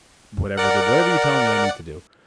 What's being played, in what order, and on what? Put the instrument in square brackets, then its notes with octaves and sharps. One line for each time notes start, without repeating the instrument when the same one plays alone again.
[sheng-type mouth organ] A#4 [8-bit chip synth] D5 F#5
[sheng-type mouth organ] A#4